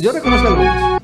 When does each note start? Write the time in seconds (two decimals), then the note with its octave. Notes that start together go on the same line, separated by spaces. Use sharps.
0.24 A#1 B3 D6 C#7
0.56 F#4 G#5